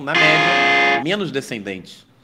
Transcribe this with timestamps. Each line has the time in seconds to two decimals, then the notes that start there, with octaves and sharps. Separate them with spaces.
0.16 F4 G#4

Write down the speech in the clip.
na média, menos descendentes.